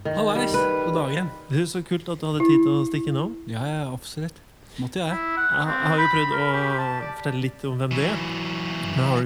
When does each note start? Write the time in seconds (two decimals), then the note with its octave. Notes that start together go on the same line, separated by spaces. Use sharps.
0.05 D#3
0.35 G3
0.54 B4
2.40 E4
5.10 E4
5.37 F#5
5.66 C4
5.98 B5
6.32 A#4
6.53 G4
6.78 A5
7.01 D5
7.91 E3 F#3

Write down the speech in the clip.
Hallais! God dagen. Det er Så kult at du hadde tid til å stikke innom. Ja, ja, absolutt. Måtte jeg. Jeg har- jo prøvd å fortelle litt om hvem du er. Men har du